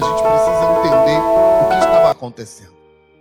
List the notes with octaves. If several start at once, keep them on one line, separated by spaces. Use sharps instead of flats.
A3 B4
A3 A4
A3 B4
B4
E4
A4
A3 A4
E4
F#3
A3
F#5
E4 E5